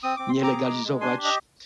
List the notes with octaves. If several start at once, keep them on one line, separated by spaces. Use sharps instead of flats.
C4 D#6
C4 D6
C6
C4
A#5 D6
G#4
G#3
G#3
D4 G#5 C6
G4
D#5